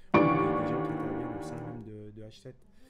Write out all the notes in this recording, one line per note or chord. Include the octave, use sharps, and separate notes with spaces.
D#2 D3 E3 D5 C#6 D7